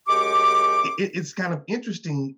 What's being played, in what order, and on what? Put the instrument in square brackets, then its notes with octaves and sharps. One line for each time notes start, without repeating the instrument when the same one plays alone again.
[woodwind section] F#2 G#3 G4 C#6 D6